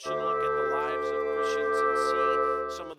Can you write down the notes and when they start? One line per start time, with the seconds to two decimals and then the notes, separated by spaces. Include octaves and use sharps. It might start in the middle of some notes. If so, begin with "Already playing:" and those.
0.04 D2 C5 E5 D6